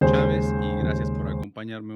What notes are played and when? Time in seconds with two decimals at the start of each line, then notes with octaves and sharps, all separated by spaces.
0.01 D#2 C#3 G#3 C5
0.81 D#2 C#3 G#3